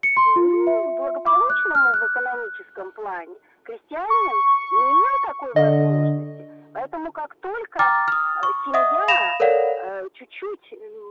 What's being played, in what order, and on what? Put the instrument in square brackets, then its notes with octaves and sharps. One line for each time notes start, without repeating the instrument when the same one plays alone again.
[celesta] C#7
C6
F4
E5
D6
F#6
F6
F#6
[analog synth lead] C#6
[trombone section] D3 [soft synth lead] D#5
[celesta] G5 A#5 D6 F6 A6
D#6 F6
C#6
D#5 E5 F#5 D#6
F5 B5 A#6 E7 F7
A4 A#4 C#5 D5 F5 F#5